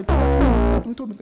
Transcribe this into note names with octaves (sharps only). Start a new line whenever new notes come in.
C#2
A#1